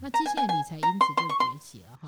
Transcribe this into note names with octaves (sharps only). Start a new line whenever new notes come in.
A#5
G#5
G#5
G#5
A#5
C6
C6
C#6
C6